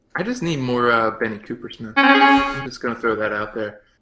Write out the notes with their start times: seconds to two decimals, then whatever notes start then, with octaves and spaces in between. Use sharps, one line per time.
1.97 C#4
2.03 C4
2.09 C#4
2.14 G#4
2.20 C#4